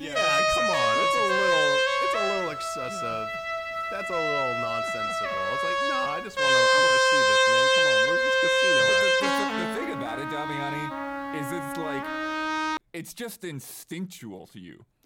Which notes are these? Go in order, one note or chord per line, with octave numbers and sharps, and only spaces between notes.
D#5
C#5
C5
C#5
E5
E5
E5
C#5
C5
C5
C#4
A3
C#4
D#4
C#4
D#4